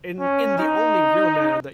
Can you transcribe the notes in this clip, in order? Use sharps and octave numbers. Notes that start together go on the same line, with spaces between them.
C#4
D#4